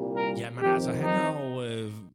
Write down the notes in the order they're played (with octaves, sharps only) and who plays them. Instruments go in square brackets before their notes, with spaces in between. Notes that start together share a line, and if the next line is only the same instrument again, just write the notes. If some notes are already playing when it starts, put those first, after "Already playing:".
Already playing: [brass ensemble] C2 A#2 G3
A#4
F2 D#3 C4 G4
D#4